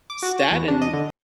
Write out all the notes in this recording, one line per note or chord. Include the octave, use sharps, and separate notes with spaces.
D6
F#4
A#6
E2
D4
D#5
D3